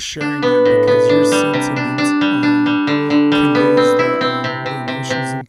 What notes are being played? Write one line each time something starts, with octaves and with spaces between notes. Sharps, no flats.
D4
B3
A2
B3
D4
G3
C3
D4
D4
G3
D4
G3
D3
D3
G3
B3
C4
E4
C4
C3
C3
C3
C3